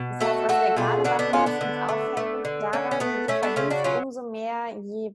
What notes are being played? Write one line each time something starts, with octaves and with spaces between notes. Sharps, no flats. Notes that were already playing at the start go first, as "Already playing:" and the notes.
Already playing: B2
A3 F#4 A4
A3 F#4 A4
B2 F4 G#4
D3 D4 F#4
B3 D4
D3 C#4 F4
B3 D4
D3
A3
A3
D3
D3 C#4
C#4
A3 B3
A3 C#4
B3 D4
C#3 C#4 F4
D4 F#4
F#3 C#4 F4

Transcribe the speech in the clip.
Das heißt, was wir gerade machen, ist uns aufhängen daran, du verdienst umso mehr, je